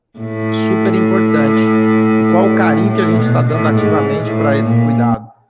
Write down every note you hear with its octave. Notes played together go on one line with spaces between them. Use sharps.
A2
A2
B2
A2
G#2
A2
A#2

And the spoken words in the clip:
Super importante. E qual o carinho que a gente está dando ativamente para esse cuidado?